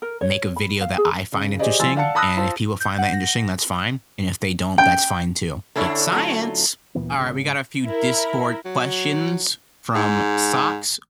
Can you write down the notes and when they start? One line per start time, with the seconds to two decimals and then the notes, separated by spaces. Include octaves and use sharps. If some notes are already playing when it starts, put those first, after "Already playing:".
0.02 A#4
0.21 C#5
0.56 B5
0.81 F5
0.98 G#4
1.32 C#3
1.59 G4 G#4 C5 D5 D#5
1.80 C2 F3 G#5 C6 E6 A6
1.96 D5 F5 F#5 A5 C#7
2.15 A5 B5 D#6 E6 F#6 A#6
2.37 F4 C5 A5
2.80 G6
2.99 F#5
3.13 A#6
4.78 G5
5.76 D3 A3 C#4 D4 E4 C#5
6.12 F#3 A3 F4 F#4
6.95 D2 A#2 E3 B3
7.17 G#1 C#3
7.85 E4 A#4
8.65 F#3
9.95 G#2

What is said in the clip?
make a video that I find interesting. And if people find that interesting, that's fine. And if they don't, that's fine too. It's science. All right, we got a few Discord questions from Socks.